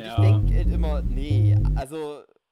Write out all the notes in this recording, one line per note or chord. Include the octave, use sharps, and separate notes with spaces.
G#2
F#1
A#1
D#1
G#2
G1